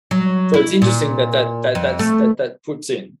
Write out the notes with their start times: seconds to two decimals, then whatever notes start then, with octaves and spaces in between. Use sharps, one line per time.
0.11 F#3
0.54 E4
0.82 A#2
1.75 F2
1.99 A3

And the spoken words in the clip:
So it's interesting that that that that's that that puts in.